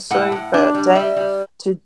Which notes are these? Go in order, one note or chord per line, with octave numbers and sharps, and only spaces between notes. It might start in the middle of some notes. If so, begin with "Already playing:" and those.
A2 F#5
A2
D4
G3
G3 E5
G3